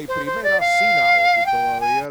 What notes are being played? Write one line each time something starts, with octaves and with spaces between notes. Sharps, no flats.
C5
C5
D5
F5
G5
G#5